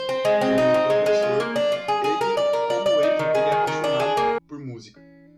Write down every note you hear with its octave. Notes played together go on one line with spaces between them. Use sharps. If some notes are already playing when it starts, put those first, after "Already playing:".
Already playing: C5
C4
G#3
C4
D#4
C4
G#3
G#3
F4
A#3
D4
F4
G#4
G#4
A#4
D5
A#4
D5
D5
D#4
D#3
G#4
D#3
D#3
D4
G#4
A#3